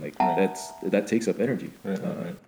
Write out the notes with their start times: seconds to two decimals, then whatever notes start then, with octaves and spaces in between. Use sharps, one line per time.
0.20 E5 F#5 A5 A#5